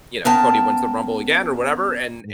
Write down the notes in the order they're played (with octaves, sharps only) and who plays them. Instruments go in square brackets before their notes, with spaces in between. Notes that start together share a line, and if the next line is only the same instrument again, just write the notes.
[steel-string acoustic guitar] B3 C#4 A#4 G5 A5